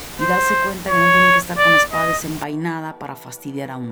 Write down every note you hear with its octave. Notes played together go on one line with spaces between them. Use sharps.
C5
C#5
D5
D#5